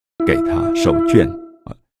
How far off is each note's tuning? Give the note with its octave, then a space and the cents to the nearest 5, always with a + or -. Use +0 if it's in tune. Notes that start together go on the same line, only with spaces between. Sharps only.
E4 +20